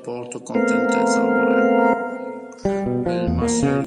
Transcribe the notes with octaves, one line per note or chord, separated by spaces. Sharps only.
A3 B3 C4 A#4 F5
G3
B2
F3
E2
A#3
C#3